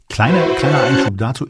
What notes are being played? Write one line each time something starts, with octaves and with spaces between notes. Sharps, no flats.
E4 F#4 B4 C5
C#4 F#4 C5 A5 F#6 C#7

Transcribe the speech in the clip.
Kleine, kleiner Einschub dazu.